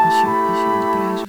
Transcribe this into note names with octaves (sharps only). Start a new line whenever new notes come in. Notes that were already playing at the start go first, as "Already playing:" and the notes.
Already playing: A3 E4 G4 A5
B5